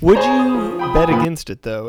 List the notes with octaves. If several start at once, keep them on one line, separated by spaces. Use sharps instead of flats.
G#4 C5 C#5 A#5
D#6
F3
G5 B5 D#6
G#5 D#6
A#2 F3 B3 B5